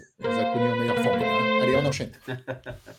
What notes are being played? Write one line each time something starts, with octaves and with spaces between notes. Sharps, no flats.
A#3 C5
B4
B3
A#3
B3
A#3
A3 C5
B3